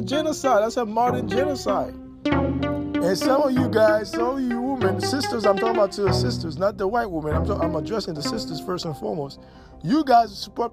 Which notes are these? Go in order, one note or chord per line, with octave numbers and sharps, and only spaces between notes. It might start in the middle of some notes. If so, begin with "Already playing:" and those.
Already playing: A#2 F#3
F4
G4
G#2 D#3 F#3
G4
F#4
C4
D4
E2 C3 F3 C#4
D4
D4
D4
D#4
G#2 E3 D#4
E4
E4
F4
G4
G#2 E3 F#4
G4
G#4
G4
G4
F#4
F4
E2 B2 F#3
E2 C3 E3
D#4
C4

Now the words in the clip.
genocide. That's a modern genocide. And some of you guys, some of you women, sisters, I'm talking about to the sisters, not the white women. I'm, I'm addressing the sisters first and foremost. You guys support